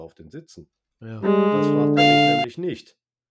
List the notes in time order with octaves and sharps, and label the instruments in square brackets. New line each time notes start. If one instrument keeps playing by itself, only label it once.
[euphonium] G3 [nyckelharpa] G#3
[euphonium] D3
[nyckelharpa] F5